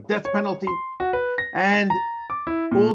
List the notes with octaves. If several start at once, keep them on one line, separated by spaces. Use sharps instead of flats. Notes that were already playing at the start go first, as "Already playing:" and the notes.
C#5
C6
F#4
B4
A#6
A6
A#5
D6
E4
A#2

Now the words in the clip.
death penalty, and all